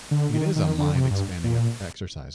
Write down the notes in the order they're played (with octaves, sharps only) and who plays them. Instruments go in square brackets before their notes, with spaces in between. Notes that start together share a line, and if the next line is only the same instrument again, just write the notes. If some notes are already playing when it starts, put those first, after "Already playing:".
[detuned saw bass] D3
D#3
D#3
D3
C3
G2
A#2